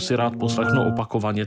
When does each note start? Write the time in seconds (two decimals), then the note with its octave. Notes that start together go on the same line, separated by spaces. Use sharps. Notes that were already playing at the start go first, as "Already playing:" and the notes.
Already playing: F#3
0.17 A#2
0.40 A#2
0.62 A#2 F6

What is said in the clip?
si rád poslechnu opakovaně.